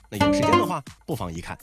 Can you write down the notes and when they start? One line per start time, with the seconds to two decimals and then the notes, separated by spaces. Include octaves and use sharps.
0.21 D4
0.43 D#4
0.53 F4